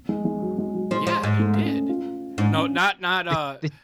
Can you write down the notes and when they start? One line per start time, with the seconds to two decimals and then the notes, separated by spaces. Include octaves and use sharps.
0.09 G#3
0.25 G#3
0.42 F#3
0.58 G#3
0.75 F#3
0.91 F3 G#3
1.07 F3
1.23 G#2
1.39 A3
1.65 C#4
1.89 F4
2.38 G#2 D4
2.54 C#4